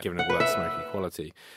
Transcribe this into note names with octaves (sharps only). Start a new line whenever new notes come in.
F#5
B4
E5